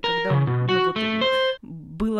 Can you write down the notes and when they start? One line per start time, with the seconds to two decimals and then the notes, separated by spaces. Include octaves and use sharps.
0.04 A#4
0.30 C#3
0.47 B2
0.69 F#4
0.96 A3
1.21 C5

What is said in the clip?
когда, ну вот, э,